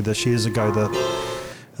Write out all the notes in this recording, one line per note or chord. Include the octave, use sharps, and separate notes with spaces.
F4
A#2 C#3
F#2 A4 C5 E5 A#5